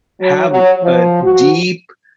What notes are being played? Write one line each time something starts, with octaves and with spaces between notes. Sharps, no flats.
F#3
F#3
F3
F#4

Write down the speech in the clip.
have a deep